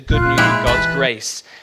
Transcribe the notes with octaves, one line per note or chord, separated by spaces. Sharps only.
A#2 F4 F#6
G#3 E4 G4
E3 B4 A5 B5 F#6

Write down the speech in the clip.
good news of God's grace.